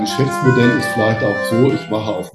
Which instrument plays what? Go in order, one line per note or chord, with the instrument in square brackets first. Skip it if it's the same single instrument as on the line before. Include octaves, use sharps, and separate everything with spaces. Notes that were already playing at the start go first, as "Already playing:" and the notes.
Already playing: [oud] G3
[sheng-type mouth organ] F4
F4
B4
[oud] A3 [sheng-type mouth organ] D5
[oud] G3
[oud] F3 [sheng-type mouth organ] D5
[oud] G3
[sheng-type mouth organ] D5
D5
C4
F5
[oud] E3 [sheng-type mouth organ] F5
[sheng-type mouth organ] F5
F5